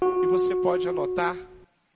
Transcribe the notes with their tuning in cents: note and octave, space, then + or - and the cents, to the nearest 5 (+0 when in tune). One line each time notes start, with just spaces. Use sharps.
F#4 -20